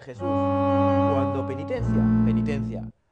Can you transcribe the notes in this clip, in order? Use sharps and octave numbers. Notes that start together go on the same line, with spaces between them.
G2 C#4
A#1 A3